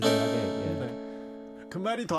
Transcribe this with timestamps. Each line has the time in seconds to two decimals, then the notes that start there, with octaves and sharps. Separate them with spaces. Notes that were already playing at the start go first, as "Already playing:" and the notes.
0.02 A3 C#4 D#4 A#4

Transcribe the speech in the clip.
생각에 예. 네. 그 말이 더